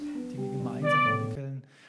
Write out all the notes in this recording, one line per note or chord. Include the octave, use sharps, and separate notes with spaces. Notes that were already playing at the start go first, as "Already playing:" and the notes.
Already playing: D4
B3
G3
B2
B3 D5
A2